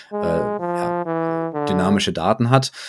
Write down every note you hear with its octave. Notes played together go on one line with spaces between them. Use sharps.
G#3
F3
E3
D3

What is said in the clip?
äh, ja, dynamische Daten hat.